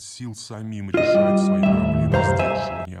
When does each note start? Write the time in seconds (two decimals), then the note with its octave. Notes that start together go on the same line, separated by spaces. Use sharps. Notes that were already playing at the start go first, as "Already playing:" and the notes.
0.94 F4 D#5
1.15 G3
1.63 D#2 A2 E5
2.12 C2 F#2 C5 F5 A#5
2.39 E5 G#5